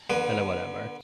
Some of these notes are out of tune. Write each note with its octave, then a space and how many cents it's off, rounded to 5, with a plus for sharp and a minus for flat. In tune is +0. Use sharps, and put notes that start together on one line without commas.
D3 +5 B3 -45 B4 +0